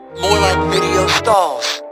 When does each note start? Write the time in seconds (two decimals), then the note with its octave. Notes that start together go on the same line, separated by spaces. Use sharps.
0.11 E2 D#3 A#4
0.57 G#4
1.02 F#2 C#3 E4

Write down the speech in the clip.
more like video stalls.